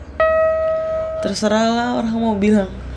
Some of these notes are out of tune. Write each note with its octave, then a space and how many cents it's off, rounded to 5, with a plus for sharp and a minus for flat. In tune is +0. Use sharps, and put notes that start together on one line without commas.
D#5 +45